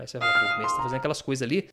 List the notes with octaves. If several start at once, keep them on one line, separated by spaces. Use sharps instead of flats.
F5 D#6
F6
D#6
C6
A#5